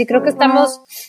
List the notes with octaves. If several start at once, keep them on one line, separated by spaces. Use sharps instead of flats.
C#3 F#3 A3 C4 C#4
C4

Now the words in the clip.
Y creo que estamos